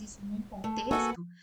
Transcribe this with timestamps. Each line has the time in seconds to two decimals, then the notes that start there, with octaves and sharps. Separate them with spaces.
0.64 A3
0.91 A#3 B3 F#4 A4 E5 F#5 G#5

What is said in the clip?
isso num contexto,